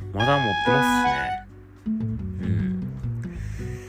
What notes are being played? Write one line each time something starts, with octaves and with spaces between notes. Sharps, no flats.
G#5
B3 B4
F#5
A3
A2
F#2
G#2
F#3
C2
A#2
F3
G#1
B1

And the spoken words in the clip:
まだ持ってますしね。うん。